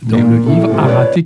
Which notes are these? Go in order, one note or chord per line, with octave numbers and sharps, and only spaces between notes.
A#2
E4 A4
G#2 C3 F3
B4 C#5 D5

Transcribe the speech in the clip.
dans le livre, a raté